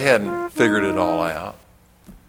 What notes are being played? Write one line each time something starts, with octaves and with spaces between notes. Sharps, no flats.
F4
D#4